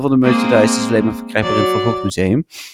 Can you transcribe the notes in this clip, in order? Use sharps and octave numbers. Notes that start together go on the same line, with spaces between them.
G#3 A#3 C4
F#3 D5